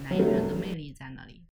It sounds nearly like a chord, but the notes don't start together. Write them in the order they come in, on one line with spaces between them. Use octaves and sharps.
F#3 G2 A3